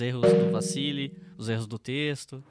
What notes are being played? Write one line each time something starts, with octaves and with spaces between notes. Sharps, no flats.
D#3 F3 G3 F#4 A#4 D5